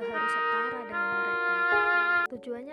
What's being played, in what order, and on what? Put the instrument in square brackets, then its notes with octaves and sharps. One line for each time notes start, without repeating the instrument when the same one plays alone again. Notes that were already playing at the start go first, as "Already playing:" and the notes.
Already playing: [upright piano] A#4
[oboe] D#4
F4
[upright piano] G#4